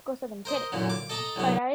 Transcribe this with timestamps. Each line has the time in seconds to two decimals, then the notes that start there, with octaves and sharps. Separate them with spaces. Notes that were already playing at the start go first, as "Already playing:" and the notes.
0.45 A#4 C5 D#5
0.72 F#2 A#2 D3 E3
0.89 D6
1.10 A4 D#5 A5 A#5
1.36 C2 D3 F#3 B3